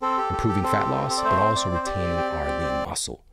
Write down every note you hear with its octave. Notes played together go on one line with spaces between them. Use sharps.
C4 A4
G4
G4
G4
C4 A4
G4
C4
C4
D5
A3 C5
C4
C4 D5
C4 C5
G4 D5
C4
G4
G4
C4
C4